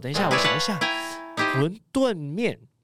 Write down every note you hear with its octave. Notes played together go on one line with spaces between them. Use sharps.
A#2 G#3 C4
E4 G#4 B4 C#5 D5 E5
B4 C#5 F5 F#5 A5
E4 G5 G#5 A#5
D#4 E4 G4 C5 D#5